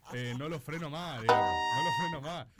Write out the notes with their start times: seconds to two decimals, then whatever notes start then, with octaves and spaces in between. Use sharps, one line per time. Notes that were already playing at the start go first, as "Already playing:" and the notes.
1.29 G3 B3 D#4 A#5